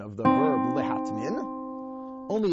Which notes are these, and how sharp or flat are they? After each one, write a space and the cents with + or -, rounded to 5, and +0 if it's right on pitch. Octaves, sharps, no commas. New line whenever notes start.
C4 +0 D#4 +0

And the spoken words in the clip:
of the verb lehatmin. Only